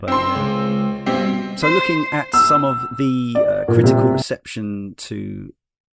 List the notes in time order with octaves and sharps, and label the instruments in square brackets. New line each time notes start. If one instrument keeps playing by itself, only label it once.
[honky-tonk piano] C4 C6
[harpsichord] C#2
[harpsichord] G2 B2 [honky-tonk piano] C4
[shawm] C5
[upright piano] E6
D5
A#2
C3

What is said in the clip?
play. Yeah. So looking at some of the uh, critical reception to